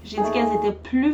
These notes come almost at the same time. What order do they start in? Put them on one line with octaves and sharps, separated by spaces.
G#4 D#4 A3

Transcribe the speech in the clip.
J'ai dit qu'elles étaient plus